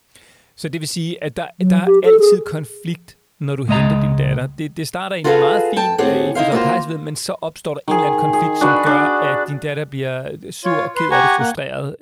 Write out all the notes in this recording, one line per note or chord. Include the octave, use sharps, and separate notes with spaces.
F#3
G4
A4
G#4
C#2 G#3 D#5 A#5
F4 F#4 G#4 A4 B4 F5
G5 A5
A2 C4 G4 G#4 F#5
D#4 E4 C5 F5
A#3 F4 F#4 C5
D#3 G#4
G#4
D4 F#4 B4
D4
F4 C#5
B4 C6
G4 F#5 G#5 A#5 C#6
A#3 F#5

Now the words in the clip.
Så det vil sige, at der, der er altid konflikt, når du henter din datter. Det, det starter egentlig meget fint øh, i hej sved, men så opstår der en eller anden konflikt, som gør, at din datter bliver sur og ked af det, frustreret,